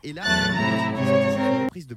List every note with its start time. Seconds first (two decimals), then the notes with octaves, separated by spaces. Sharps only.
0.23 E2 F#3 A3 F#6 A6
0.55 A2 C3 E4 A#5
0.95 G#2 C3 C#5
1.34 C4 A#4